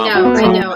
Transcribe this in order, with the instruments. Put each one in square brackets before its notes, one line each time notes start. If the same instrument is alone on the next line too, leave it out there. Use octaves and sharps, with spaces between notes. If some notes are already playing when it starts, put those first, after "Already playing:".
[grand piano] F#4
B3
A3
F#3